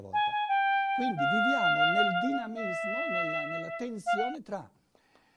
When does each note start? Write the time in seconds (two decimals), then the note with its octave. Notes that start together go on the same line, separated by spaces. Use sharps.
0.13 G#5
0.31 G#5
0.48 G5
1.17 F5
2.56 E5
4.06 F5
4.17 F#5